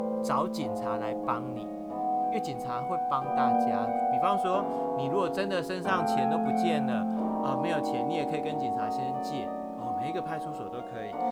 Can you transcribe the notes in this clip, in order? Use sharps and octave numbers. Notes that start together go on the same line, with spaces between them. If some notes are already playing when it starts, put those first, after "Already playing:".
Already playing: A2 E3 G3 C5
G#2 F3 G#3
C#5
D#5
C#3 E3 G#3 B3 E5
G5
F#5
F#5
G5
A#2 G3 B3 G5
G5
F#5
F#2 C#3 E3 F5
A2 F3 A3 C4 G5
G#5
F#5
G5
F#2 D#3 G3
F#5
A2 F#3 A3
D#5
D5
D#5
G2 D#3 F#3
E5
F5
D3 F3 A#3 F#5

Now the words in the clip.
找警察来帮你，因为警察会帮大家。比方说，你如果真的身上钱都不见了。啊、呃，没有钱，你也可以跟警察先生借哦。每一个派出所都可以。